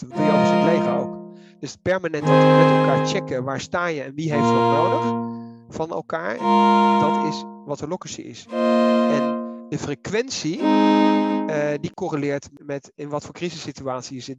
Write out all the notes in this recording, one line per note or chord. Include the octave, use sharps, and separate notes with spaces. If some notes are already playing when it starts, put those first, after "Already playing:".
F3 G#3 F4 A#4 D#5
D#3 C4 G#4 C5
A#2 A#3 F4 A#4
G#3 F4 A#4
A#3 F4 C5 D#5
G#3 C4 D#4 G#4